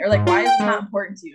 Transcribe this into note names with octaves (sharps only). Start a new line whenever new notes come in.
G#2
F4
G5
G#3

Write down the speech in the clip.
Or like, why is this not important to you?